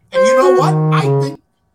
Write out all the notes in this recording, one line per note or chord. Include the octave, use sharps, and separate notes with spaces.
C5
F#4
D#3
C#3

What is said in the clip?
And you know what? I think